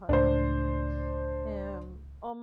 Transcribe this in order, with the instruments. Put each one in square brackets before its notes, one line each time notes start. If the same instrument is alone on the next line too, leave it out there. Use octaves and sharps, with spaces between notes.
[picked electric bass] C#2 A2 [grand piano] D4 C5